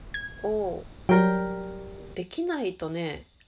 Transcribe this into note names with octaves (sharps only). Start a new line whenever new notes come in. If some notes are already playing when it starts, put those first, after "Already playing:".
G#6
F#3 G3 A#4 G5